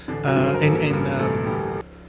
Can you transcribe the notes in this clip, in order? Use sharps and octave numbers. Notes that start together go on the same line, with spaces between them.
A1 D3 D4
F#3 F#4
G2 D3
C5
A#4
A1 A4
A#3 A#4
G2 D3
A1 A3 A4
G2 D3 G3 G4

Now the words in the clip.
uh en en ehm um,